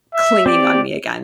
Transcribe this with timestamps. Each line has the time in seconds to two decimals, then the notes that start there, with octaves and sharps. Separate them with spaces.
0.14 E5
0.46 C4 G4 D5